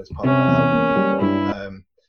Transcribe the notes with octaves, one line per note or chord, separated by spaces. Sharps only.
C3 C#4
E2
A#3
G3
G2 E4